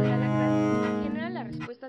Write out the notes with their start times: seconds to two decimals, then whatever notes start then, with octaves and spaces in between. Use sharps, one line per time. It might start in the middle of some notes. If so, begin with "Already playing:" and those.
Already playing: G#2 C3 G#3
0.32 D#4
0.71 A#3
1.10 A#3
1.48 D#3